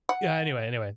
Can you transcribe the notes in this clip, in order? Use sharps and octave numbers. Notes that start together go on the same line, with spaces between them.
F#5